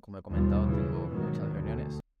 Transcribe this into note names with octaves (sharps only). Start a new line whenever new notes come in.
D#2 B2 F3 G3
C#3 E3
G#2 B2 D#3 F#3
D2